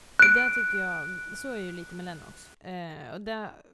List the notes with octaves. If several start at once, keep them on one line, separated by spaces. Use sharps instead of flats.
F#6 D7